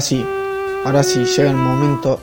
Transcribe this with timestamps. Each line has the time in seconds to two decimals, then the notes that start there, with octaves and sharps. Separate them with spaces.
0.15 G4
0.99 F#4
1.55 E4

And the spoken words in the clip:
sí, Ahora sí, llega el momento